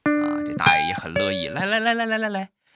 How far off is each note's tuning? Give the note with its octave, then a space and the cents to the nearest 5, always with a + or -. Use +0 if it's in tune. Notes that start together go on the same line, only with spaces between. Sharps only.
D4 +15
G5 +40
C#5 +45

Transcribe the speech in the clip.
啊，这大爷也很乐意，来来来来来来来。